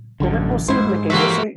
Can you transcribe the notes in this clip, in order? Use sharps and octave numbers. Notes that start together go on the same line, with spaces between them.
A1 F#2 D3
G#2 E4 C5
E3 A3 A#3 F#4 G4 E5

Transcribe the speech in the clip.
¿cómo es posible que yo soy,